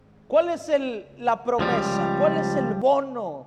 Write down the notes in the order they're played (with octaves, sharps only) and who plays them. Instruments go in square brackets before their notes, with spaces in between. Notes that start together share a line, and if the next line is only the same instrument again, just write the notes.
[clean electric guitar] C#2 F3 G3